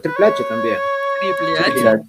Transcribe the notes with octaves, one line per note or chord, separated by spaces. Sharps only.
B4
C#5